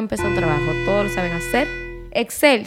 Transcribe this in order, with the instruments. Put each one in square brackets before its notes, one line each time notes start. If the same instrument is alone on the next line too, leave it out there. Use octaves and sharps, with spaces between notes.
[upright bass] E1 [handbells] F4 A5 [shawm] B4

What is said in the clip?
empezar un trabajo, todo lo saben hacer. Excel,